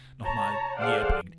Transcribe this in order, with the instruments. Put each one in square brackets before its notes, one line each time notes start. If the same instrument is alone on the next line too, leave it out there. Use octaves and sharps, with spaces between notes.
[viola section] C#5 A5 A#5
G#4 A4 C5 D5 F5 F#5